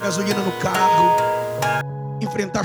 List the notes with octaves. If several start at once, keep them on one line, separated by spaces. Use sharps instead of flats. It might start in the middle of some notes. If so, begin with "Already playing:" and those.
Already playing: A#2 G#3
B3
G#3 A#5
A#2
A#2 G#5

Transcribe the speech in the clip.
gasolina no carro, enfrentar